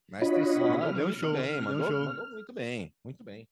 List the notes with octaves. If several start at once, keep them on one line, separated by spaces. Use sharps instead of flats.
D4 F4 F#4 C#5 D#5 B5
F6